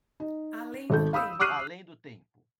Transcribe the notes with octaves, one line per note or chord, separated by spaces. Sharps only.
D#4
G#1 A4 G6
F5 B5 D#6 E6
C#6 D6 F6 F#6 C7 D#7